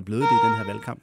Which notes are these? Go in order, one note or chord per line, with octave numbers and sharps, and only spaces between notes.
A#4